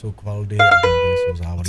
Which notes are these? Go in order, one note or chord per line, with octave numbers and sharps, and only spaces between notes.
F5
F5
B4